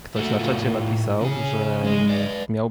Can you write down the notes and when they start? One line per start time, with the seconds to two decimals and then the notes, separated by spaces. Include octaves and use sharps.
0.16 A3 F#4
0.39 A2 F4
1.21 C#3 G#4
1.84 G#3 D#5
2.10 B4 D5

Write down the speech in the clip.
ktoś na czacie napisał, że miał